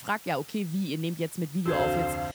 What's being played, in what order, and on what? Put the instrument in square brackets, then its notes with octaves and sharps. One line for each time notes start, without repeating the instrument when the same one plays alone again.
[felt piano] F1 D2 [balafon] F#4 A4 [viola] C5 F5